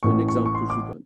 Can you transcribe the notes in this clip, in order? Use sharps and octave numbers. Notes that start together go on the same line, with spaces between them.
A1 A2 E3 C#6
C#6
C#6
C6
D6